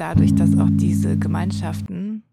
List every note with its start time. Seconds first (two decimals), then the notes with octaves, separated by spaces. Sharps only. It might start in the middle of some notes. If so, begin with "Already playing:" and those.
0.14 G2 D#3 G#3 C#4